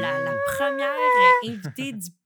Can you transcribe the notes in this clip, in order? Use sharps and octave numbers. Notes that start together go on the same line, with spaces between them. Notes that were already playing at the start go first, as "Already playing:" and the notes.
Already playing: C#5
B4